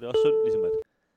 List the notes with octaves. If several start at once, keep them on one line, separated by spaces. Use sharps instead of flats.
A4